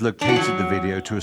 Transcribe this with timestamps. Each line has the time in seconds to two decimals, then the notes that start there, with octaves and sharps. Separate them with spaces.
0.21 D4
0.29 F#4
0.36 F#3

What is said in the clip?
located the video to a